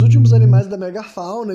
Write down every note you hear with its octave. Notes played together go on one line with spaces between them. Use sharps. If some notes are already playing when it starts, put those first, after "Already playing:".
Already playing: A#2
B2